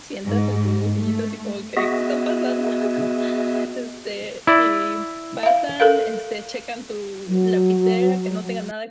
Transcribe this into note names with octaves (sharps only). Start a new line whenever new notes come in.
G#2
A3
B3 F#4 G#4 D#5 E5
E4 D5
E5 F5
A4 A#4 F5
F#3